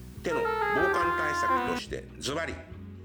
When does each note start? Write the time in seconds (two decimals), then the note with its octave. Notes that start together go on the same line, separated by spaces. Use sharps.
0.31 A#4
0.46 A4
0.62 G#4
0.78 G4
0.94 F4
1.49 C4
1.56 B3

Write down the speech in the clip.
手の防寒対策としてズバリ